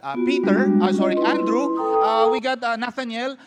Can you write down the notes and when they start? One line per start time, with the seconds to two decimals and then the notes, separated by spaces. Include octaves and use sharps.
0.14 B3 F4 F#4
0.43 G3 G#3 D4 F#4 G4
0.94 C#4 F4 D#5
1.17 E4 B4 C6
1.77 A4 G5 A#5 D#6